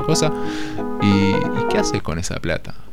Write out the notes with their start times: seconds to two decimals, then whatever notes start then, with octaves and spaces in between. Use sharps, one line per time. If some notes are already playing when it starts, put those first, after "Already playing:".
Already playing: G#4
0.10 G#3 B3
0.44 D#3
0.78 G#3 B3
1.00 G#4
1.11 D#3 A#4
1.22 A#4
1.33 B4
1.44 G#3 B3
1.56 A#4
1.68 F#4
1.77 D#3 G#4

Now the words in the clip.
cosa. ¿Y, y qué haces con esa plata?